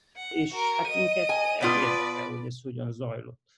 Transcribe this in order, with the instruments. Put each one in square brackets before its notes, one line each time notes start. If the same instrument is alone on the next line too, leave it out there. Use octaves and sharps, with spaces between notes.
[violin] F#5
F#4 A#4
D#5 D#7
[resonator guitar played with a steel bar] G#5
[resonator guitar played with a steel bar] B2 B3 F4 [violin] B4 D5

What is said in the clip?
és hát minket ez érdekel, hogy ez hogyan zajlott,